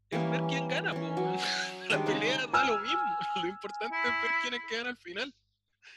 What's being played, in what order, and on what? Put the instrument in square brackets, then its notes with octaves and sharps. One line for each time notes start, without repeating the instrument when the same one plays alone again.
[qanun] E3 G3 A#3 C#4
E3 C#4
F#3
D#3 G3 G#3 D4
C#3 D#4
[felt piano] G#5 E6 F6
[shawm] E4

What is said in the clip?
es ver quién gana, pues, weón. La pelea da lo mismo, lo importante es ver quiénes quedan al final.